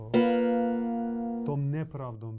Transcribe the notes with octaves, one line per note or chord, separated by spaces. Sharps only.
A#3 F4 B4 F#5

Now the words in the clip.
tom nepravdom